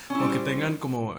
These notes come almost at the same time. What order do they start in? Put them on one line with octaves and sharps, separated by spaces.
C#4 E4 G3 G4 C5